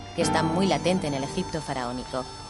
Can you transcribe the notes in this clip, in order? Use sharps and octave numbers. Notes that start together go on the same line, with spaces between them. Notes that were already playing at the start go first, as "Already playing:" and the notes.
G2 D#3 B3 A4 G5 A5